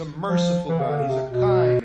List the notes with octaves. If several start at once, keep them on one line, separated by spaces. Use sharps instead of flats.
F3
E3
C#3
D3
C#3
C3
B2